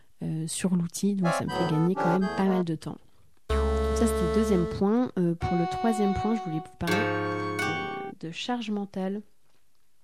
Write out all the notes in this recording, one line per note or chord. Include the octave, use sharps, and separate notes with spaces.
C4 C#5 D5 E5 F5 G#5
D2 A2 F#3 B3 B5 G6
B3 A4
D3 F3 C#4 D4 G4
E2 A3 G#4 G6
G#3 A#3
C#2 A3
F#4
G#2 F3 C#6
G4 F#5